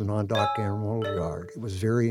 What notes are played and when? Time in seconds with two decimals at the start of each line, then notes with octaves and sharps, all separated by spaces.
0.35 C#5 G#5 E6
1.02 A4 D5